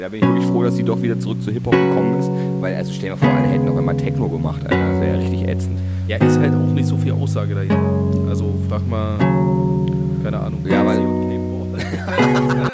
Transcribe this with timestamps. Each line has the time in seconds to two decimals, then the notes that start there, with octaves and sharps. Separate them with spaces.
0.22 B2 F#3 C#4 B4
1.72 C#3 F#3 C#4 F#4 B4
3.22 D#2 C#3 G#3 B3 G#4
4.71 F#2 F#3 C#4 F#4 B4
6.21 G#2 D#3 B3 F#4
7.70 F#2 C#3 G#3
9.19 D#2 C#3 F#3
10.70 F#2 F#3 B3 D#4
12.18 C#2 B2 B3 G#4 B4